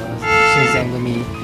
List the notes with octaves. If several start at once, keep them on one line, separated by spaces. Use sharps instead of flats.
A4 F5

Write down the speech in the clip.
新選組